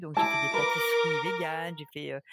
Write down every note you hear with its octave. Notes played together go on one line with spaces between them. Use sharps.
E4 A5 D6 A#6
A#4 B4